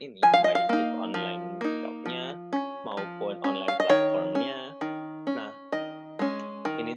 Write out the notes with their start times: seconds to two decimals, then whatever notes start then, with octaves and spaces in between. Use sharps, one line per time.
0.22 F3 G#5
0.34 F5
0.44 D#5
0.55 F5
0.69 A#3 D#4
1.14 F3
1.61 A#3 D#4
2.06 F3
2.53 C#4
2.97 F3
3.44 C#4
3.68 F5
3.80 D#5
3.89 D#3 C#5
4.35 C#4
4.81 D#3
5.27 C#4
5.72 D#3 D#5
6.19 G#3 C#4
6.65 D#3